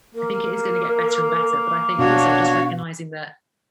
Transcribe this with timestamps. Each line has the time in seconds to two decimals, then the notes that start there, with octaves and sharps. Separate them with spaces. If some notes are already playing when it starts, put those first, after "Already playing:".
0.15 A#3 A#4
1.99 B2 D4 F#4 C#5 F5